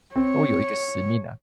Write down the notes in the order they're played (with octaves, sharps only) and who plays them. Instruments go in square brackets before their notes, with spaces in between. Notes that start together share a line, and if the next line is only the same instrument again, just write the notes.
[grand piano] C4 [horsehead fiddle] C#5